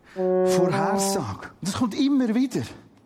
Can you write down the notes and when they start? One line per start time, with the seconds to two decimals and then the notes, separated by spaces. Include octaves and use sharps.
0.18 F#3
0.71 G3